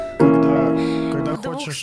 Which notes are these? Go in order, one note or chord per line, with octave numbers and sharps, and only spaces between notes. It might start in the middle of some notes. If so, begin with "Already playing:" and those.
Already playing: E5
E3 A#3 C#4
E5